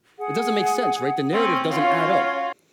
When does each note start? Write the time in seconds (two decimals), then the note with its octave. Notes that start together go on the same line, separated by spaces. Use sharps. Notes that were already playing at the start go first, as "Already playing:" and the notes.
0.18 G#4 F#5
1.33 C4 C#4
1.69 C#4 F4 F#4 C#5 F5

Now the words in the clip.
It doesn't make sense, right? The narrative doesn't add up.